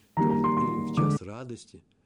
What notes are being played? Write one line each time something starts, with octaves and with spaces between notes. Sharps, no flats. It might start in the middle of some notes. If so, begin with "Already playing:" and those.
D#3 G3 A#3 A#5
A#5
C6
C6
D3 G#3 D6